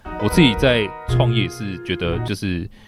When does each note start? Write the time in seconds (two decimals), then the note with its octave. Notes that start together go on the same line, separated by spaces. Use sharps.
0.05 F3 D#4 F#4
0.20 B4
0.31 F3 F#4 A#4
0.57 D#3
1.08 B2 F4 G#4
2.04 B2
2.12 A#2 D#4 F#4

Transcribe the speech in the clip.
我自己在创业也是觉得，就是